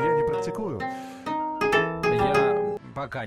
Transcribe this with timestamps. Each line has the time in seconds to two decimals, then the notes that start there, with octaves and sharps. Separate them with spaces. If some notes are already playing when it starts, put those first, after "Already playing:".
Already playing: A#2 A#4
0.33 F#3
0.80 C4
1.26 D#4
1.61 G#4
1.72 E3 A4
2.03 G#4
2.19 G3
2.34 G#4